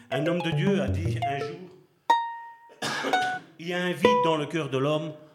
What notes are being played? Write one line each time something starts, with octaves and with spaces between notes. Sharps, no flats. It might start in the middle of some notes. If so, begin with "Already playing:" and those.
E5
C5
G#5
D3
G3
F#2
A#2
F5
A4
A#5
F#5
B4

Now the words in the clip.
Un homme de Dieu a dit un jour, il y a un vide dans le cœur de l'homme